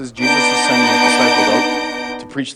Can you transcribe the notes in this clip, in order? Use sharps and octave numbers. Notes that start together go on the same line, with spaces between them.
B3 D4 D#4 G6 A#6 D7